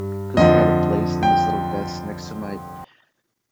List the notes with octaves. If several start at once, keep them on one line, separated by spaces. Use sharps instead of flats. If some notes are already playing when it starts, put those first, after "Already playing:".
Already playing: G2 G3
F2 D3 F3 D#5
G5